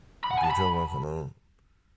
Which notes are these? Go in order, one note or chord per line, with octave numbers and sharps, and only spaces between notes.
B5
F#5
G#5
A5
B5